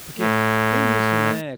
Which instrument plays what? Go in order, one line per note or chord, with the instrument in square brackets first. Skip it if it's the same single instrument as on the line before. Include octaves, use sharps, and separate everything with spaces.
[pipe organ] A2